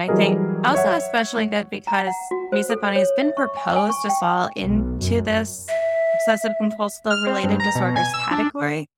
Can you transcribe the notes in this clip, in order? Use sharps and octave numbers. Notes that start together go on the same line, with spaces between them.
E3 F#3 G3 G#4 A#4 D#5
C#5 E5 F#5
A#5
F#5
F#4
C5
A4
C#5
E5
C#6
G#5
G#5
C#6
G5
B1
F#2
E5
F6
C4
G2
A#5
B2
G#5
E6
D4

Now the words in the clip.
I think also especially that because misophonia has been proposed to fall into this obsessive compulsive related disorders category.